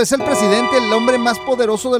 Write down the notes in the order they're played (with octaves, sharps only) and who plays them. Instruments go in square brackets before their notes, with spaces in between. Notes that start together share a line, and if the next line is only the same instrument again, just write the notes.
[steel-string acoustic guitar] F#4 G#4 D#5 [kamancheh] B5 D6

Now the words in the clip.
es el presidente, el hombre más poderoso de